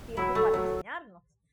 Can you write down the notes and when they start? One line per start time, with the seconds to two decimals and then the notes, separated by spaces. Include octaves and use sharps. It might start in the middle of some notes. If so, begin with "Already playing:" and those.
0.17 F#3 E4
0.35 A3
0.53 F#3 A3